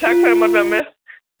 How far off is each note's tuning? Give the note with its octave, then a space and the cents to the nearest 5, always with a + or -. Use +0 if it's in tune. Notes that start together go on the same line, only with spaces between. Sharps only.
F4 -15